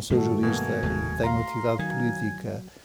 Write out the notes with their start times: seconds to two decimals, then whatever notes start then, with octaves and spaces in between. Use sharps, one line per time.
0.10 G2 D#3 G#3 A3 F#4 A4
0.43 B2 A#3 G#5
0.83 F1 D#2 G#3
1.24 F5 A#5 C6
1.79 D#3 F#3 G#5